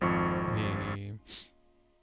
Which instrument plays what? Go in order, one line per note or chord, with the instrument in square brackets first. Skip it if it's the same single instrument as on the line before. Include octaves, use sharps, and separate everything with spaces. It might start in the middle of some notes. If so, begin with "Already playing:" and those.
[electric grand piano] G#1 F2 F3 C#6